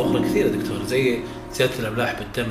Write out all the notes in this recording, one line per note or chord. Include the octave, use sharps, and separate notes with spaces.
A#2 F#3 G3 C4 C#4 D#4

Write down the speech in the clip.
أخرى كثيرة دكتور زي زيادة الأملاح بالدم